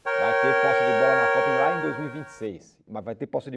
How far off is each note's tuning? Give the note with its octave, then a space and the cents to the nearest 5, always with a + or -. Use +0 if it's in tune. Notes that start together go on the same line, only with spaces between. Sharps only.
A#4 +0 C#5 -10 G5 -25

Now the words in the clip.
Vai ter posse de bola na Copa lá em 2026, mas vai ter posse de